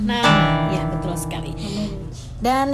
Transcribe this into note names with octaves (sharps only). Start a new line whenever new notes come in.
D#3 E3 D4 E4 D5 E5